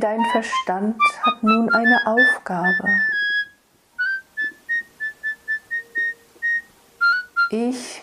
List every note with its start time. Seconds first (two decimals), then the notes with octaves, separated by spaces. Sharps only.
0.18 A#5
0.29 B5
0.52 C6
1.00 D6
1.23 D#6
1.47 E6
1.70 F6
1.84 A6
1.94 G#6
2.17 A6
2.64 A6
2.86 A#6
2.98 A6
3.12 G#6
3.99 F#6
4.06 G6
4.37 A6
4.69 A#6
5.00 A6
5.24 A6
5.48 A6
5.71 A#6
5.95 A#6
6.43 A#6
7.01 F6
7.13 F#6
7.37 F6